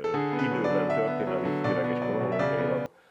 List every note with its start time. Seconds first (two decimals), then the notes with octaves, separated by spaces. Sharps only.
0.04 A4
0.14 D3 G#4
0.32 B3
0.39 B4
0.51 F#3
0.64 D5
0.70 D3
0.89 D3 E5
1.07 B3
1.27 F#3
1.45 D3
1.64 B2 D5
1.84 B3
2.02 F#3 D5
2.20 B2
2.32 E5
2.39 C#3 D5
2.58 B3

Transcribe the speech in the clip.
időben, történetileg és kronológiailag